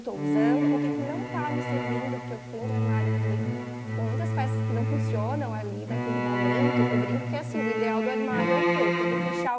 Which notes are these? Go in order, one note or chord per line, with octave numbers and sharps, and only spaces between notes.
D3
B2
A2
B2
A2
B2
A3
F3
F3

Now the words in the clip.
estou usando, o que, que não está me servindo, porque o que tem de armário também com, com muitas peças que não funcionam ali naquele momento. Eu brinco que assim, o ideal do armário é o quê? Poder fechar